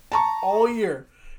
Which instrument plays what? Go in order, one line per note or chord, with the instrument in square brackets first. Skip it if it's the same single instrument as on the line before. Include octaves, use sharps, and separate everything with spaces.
[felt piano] A5 A#5 C#6